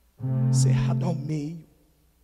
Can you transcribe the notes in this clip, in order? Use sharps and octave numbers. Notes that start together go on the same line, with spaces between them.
C3 A3